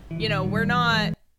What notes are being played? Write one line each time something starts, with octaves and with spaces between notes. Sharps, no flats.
E3
A#1 D#3
D#3 G3
G#2
E3
E3 G#3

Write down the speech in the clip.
You know, we're not